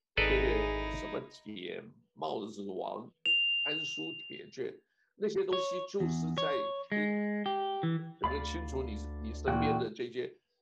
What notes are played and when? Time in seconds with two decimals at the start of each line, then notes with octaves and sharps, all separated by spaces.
0.17 G#1 D#4 E4 G#4 A4 B4 D5
3.26 F7
5.53 C#5
6.00 E2
6.38 C#5
6.92 G#3
7.46 G4
7.83 E3
8.24 D2 D5 F5 B5
9.48 A#2 E3 F#4 G5 F#6